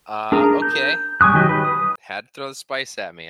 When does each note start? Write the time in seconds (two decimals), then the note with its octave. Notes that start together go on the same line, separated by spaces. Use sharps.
0.32 D4 G#4 A#4 A#5
0.62 G6
1.21 G3 G#5 C#6 D#6 F#6
1.34 D#3 F#3 G4 D#5
1.49 B4
1.64 D#6